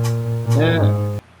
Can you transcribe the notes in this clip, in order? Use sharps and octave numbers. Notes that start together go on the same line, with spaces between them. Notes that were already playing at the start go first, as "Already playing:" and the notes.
Already playing: A#2
A#2
G#2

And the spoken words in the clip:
é,